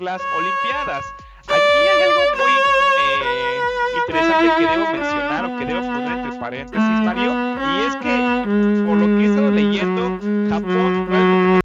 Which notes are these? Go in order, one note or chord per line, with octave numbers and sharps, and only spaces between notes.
C#5
D5
C#5
B4
E4
D4
B3
A3
B3
C#4
B3
G#3
G#3
F#3
G#3
F#3
F#3